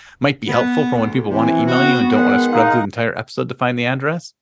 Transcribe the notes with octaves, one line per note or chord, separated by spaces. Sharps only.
B3
D2
C3 E3
B3 C4 F#4
D#3 G#3 F#5
D#4 F5